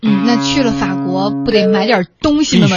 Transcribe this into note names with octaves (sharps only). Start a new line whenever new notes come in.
C#3
A4 D#5